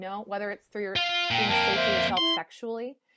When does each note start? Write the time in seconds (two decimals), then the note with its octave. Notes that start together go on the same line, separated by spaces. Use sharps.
0.96 F4 F5
1.31 A#2 G5
1.48 F2 A#3 A#4 G5 A5
1.73 C5 E5
2.17 E4 C6